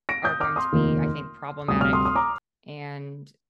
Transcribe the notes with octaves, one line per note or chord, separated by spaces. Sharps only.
A#6 D7
D#6 G6
D6 F6
C6 D#6
F1 D#2 D#3 A#3 F4
D2 C3 G3 D#6
F6
C6 D#6
D#6
A#5 D6